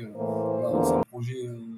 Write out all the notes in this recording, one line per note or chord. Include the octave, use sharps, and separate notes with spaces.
A2 E3 A#3 C5
E2 D3 F3 A#3